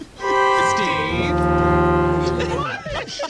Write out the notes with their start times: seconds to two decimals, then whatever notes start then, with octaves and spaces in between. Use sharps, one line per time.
0.22 G4 C5 B5
1.10 D#2 F3